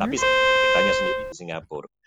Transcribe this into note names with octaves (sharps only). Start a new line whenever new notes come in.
C5